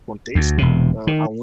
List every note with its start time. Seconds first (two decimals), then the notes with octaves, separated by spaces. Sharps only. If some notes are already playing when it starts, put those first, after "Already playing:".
0.35 D2
0.58 E1 C3
1.07 D#3